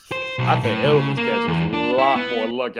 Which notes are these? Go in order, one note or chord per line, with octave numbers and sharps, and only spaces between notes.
C5
B1
A2
C#2
C#3
A#3
E2
D4
E4
B3